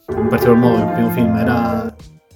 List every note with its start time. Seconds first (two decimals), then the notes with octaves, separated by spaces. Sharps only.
0.08 D#2 G4
0.17 G#4
0.25 G4
0.33 D#2 G#4
0.41 G4
0.62 F3 G4
0.71 F4
0.79 D#4
0.88 F3 F4
1.17 F2
1.44 F2
1.71 A#3